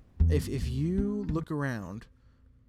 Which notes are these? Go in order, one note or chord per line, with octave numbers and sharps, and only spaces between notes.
E2
G1
D2
C4
D#3